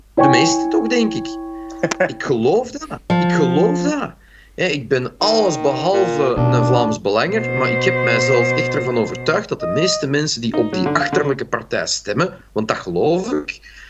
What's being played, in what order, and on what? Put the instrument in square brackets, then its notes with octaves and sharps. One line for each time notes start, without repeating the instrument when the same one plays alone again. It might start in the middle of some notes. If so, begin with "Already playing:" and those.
[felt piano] E4 C#5 G5 G#5 C#6
[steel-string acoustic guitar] F3
[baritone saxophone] D#3
A#2
[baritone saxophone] D#2 [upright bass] B2 [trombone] D4
[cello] B2 C5
[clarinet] D#5
[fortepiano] D#4
F#3
D3
F5
D3